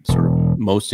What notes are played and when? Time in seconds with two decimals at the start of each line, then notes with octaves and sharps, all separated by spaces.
0.09 E1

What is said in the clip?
sort of most